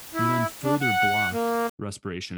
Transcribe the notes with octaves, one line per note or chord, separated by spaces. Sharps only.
E4
D4
F#5
A#3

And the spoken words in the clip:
you then further block respiration.